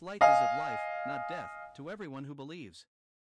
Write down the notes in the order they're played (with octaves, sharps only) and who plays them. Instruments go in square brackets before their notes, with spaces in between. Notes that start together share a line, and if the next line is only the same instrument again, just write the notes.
[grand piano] D#5 F5 G#5